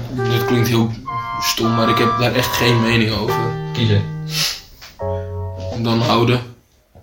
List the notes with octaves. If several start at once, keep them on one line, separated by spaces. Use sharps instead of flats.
G4
A#3 C6
E4 F4 D6
D#4 G4 C5 C#5 B5
D#3 G4 A5 D6
F#2 G#4 C#5 E5 A#5
B3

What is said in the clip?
dit klinkt heel stom, maar ik heb daar echt geen mening over. Kiezen. Dan houden.